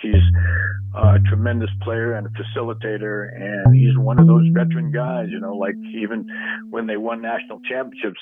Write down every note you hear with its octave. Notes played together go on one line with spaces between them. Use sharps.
F2
G2
G2
A2
B2
B2
C3
E3
F3
E3
D3
F3
A3
B3
C4